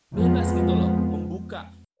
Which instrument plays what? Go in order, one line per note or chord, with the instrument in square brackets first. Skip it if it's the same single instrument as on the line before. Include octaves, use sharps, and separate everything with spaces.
[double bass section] F2 F3 G#3 B3